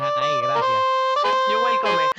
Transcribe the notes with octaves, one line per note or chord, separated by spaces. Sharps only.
D5
D5
D5
A#4
C5
D5
G#4 C5
G#4 C5